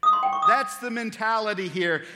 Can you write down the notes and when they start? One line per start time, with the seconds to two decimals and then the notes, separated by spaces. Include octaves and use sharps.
0.03 D#6
0.13 C6
0.23 G5
0.33 C#6
0.42 D#6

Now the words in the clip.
That's the mentality here.